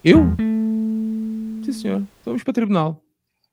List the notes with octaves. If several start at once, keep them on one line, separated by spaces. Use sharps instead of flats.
E2 F3 G#3
A3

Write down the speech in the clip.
Eu? Sim, senhor. Estamos para tribunal.